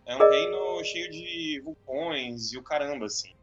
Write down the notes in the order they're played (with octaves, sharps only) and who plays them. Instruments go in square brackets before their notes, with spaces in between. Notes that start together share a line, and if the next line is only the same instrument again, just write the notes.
[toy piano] G#4 A#4 D5 D#5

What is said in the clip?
É um reino cheio de vulcões e o caramba, assim.